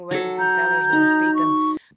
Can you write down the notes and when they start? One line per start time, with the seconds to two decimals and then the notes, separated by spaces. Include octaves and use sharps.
0.11 F#3 A4
0.38 A#5 G6
0.92 D#4
1.34 C#6